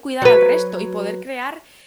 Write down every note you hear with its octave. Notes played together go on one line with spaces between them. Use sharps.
F#3 B4